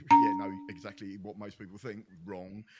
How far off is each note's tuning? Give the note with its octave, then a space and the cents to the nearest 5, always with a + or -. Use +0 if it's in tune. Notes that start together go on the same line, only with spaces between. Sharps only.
D4 -40 A#5 +0